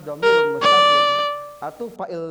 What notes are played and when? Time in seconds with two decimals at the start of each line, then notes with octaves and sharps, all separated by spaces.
0.23 A#4
0.63 D5